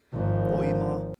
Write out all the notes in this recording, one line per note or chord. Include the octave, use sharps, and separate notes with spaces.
G#1 F3